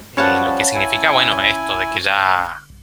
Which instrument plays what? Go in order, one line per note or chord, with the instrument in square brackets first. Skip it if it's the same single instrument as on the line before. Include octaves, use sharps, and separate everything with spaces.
[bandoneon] F3 G3 [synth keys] C#4 C#5 A5 [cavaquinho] B4 F5 F#5
[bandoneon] E4 G#5